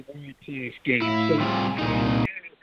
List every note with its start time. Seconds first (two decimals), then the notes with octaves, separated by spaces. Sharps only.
1.02 A2 E4 F5
1.40 G3 C4 F4 G#4
1.78 C2 A#2 D#4